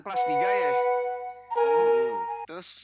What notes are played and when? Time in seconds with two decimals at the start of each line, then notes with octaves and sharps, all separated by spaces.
0.14 B4 F#5
1.51 A#5
1.56 A#4 G#5
1.93 A#5
2.28 G#5